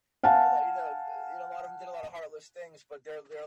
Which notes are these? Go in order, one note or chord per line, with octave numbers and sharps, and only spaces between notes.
F5 F#5 G#5 A5